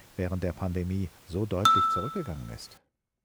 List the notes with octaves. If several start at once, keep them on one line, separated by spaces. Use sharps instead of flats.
E6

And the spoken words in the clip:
während der Pandemie so deutlich zurückgegangen ist?